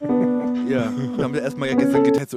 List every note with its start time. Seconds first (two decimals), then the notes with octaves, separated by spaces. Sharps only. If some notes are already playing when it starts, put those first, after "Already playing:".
Already playing: D4
0.09 B3
1.72 B3
1.78 C#4
1.95 A4